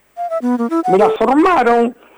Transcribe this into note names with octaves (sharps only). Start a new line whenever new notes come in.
F5
E5
B3
A#3
E4
F#5
A4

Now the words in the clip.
Me la formaron,